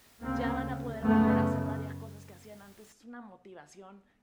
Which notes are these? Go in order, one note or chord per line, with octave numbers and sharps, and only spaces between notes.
D2 C#3 A#3 C4
F#2 C#3 A3 B3